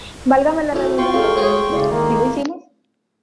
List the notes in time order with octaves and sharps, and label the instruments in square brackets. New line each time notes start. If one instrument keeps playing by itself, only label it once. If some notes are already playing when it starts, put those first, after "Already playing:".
[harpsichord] B1 A3 [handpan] E4 F#4
[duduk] F4 [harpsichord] B4 [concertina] G5 C6 C#6
[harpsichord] C#2 F#2 [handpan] G4 A4 F5
[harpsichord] D2 G#4 D#6 [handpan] G#3 [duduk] C#5
[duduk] C#3 [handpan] E4 D5
[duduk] D#3 [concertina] A#3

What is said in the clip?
válgame la redundancia, pero sí, sí lo hicimos.